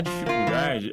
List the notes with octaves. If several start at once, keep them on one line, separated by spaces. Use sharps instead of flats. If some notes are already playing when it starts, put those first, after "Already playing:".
F3
A#3 F4
E3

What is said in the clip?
dificuldade